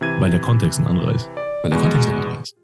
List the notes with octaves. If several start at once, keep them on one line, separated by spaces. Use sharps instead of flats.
C3 E3 G#6 D#7
D5
E2 B2 G#3